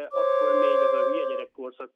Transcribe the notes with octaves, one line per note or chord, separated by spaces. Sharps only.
C5 C#5 D6